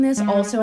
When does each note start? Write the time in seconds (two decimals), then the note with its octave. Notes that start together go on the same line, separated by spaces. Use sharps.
0.17 G#3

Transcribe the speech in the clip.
this also